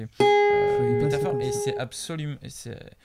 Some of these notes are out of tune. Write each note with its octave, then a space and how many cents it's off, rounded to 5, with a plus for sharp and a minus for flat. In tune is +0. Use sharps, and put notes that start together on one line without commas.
G#4 -20